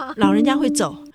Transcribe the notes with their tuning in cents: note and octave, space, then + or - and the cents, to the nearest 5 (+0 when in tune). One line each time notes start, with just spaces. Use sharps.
D4 +0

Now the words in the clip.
老人家会走，